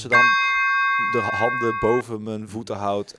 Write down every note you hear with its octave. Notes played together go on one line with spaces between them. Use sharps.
C#6 G6 C7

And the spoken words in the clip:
ze dan de handen boven mijn voeten houdt?